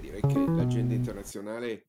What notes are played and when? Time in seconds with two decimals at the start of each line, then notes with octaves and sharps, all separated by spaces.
0.24 C#3
0.36 C#4
0.48 E3
0.59 B2